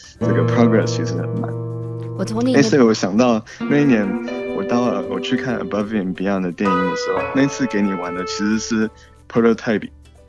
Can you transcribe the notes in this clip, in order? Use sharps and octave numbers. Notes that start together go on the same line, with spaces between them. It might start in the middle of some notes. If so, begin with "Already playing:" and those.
A#2 E3
A#3 B3 F4
G4 D5
B4 D#6
A4 C#5 D#7